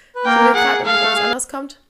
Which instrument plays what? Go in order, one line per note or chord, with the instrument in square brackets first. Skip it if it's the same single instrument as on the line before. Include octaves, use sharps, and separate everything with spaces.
[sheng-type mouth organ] B4
[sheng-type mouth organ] A#3 A#4 [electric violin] G5
[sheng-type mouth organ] G#4 [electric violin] F#5
[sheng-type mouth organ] A4 [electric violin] F5
[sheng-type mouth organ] G#4
A3 A4
G#4